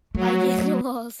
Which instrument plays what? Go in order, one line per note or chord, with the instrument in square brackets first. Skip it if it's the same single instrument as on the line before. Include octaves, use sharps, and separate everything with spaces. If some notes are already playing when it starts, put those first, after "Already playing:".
[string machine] F#3 [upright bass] A3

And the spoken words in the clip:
like animals.